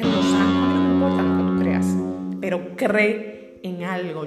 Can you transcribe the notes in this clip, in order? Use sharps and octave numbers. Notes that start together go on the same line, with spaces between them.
F#3 C#4 C#5